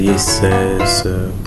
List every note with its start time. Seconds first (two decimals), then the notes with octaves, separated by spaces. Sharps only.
0.06 C#3 F3 F#3 G#3 C#4
0.26 A3 E4 F#4 C#5
0.51 A#3 B3
0.79 E4 F4 B4 D5 E5 F5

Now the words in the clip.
есть с, с